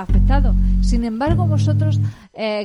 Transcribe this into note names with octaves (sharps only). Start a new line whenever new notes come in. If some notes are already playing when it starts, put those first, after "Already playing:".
F#1 F#3
G#2 D3